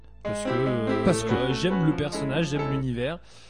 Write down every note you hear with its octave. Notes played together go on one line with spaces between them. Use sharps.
G#3
C4 E4 G4
G#3
C4 E4 G4
A3
C#4 F#4 B4
A3
C#4 F#4 B4
F3
G#3 C#4 E4 A4
F3
G#3 C#4 E4 A4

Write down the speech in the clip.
Parce que, euh, Parce que. euh, j'aime le personnage, j'aime l'univers.